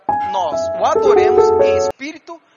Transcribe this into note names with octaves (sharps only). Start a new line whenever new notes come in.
G#5
E5
A4
G#4
F#4
A4
C#5